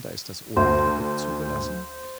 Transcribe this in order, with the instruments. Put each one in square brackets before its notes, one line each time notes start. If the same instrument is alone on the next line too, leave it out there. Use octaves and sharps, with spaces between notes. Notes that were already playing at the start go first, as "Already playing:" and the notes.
[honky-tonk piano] D2 [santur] C5